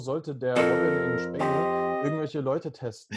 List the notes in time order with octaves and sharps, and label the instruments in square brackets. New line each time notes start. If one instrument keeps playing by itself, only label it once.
[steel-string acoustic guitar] F2 [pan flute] A4 [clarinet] A#4
[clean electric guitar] C4 [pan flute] G4 [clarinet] D#5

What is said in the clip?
sollte der Robin in Spenge irgendwelche Leute testen?